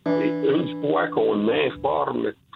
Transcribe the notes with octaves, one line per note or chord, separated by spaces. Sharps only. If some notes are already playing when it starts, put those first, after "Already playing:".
E3 D4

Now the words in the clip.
Et une fois qu'on informe